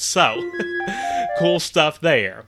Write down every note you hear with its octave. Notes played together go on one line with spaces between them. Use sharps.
B6
F4
G#6
G5
F5
D5